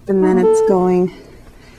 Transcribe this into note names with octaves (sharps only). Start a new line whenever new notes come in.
D#4
A#3
A4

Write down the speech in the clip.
and then it's going,